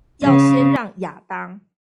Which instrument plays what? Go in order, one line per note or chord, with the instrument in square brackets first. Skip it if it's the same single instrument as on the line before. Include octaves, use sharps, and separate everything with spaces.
[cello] C#3